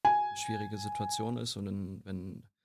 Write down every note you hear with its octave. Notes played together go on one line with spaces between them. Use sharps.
G#5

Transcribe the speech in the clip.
schwierige Situation ist und in, wenn